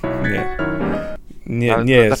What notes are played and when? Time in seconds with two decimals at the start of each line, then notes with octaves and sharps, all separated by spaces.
0.03 B1 E4 F#4 C#5
0.24 F#6 G#6 A6 B6 C#7
0.38 F#4 F#5
0.59 F#2 D#3 E4 C#5 F6
0.80 E2 G#2 G3 A#3 C#4
0.94 D#5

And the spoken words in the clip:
Nie, nie, ale nie to jest.